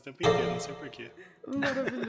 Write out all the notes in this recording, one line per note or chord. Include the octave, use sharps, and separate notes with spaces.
G#4 A4 C5 D5 F5 A#5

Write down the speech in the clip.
o tempo inteiro, não sei porquê. Maravilhoso.